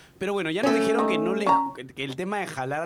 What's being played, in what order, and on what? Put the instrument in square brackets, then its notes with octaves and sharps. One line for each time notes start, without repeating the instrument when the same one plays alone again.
[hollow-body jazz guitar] A3 C#4
[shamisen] D#3
C#4 A#5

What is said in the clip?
Pero bueno, ya nos dijeron que no les que- que el tema de jalar a